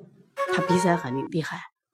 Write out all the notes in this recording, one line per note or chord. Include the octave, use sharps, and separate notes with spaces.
C#5
F#4
C#5
A#4